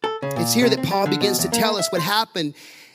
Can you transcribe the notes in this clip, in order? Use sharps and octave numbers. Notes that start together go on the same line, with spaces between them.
A4
C#3
A#2
C3
C4
G3
D3
B2
E2
A#3
E5
C5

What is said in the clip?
It's here that Paul begins to tell us what happened